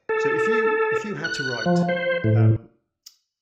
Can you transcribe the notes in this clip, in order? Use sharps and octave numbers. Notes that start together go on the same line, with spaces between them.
A4
F#6
F#6
F3
C5
A2